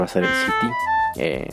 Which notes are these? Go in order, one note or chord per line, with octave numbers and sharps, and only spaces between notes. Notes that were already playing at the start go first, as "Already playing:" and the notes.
C4
A4
B5
A5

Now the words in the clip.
va a ser el City. Eh,